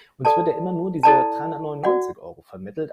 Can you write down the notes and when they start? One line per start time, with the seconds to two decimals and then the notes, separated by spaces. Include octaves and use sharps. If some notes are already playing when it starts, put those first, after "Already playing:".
0.25 A4 D5 A5
1.03 E4 A4 D5 A5
1.84 F#4 D5 F#5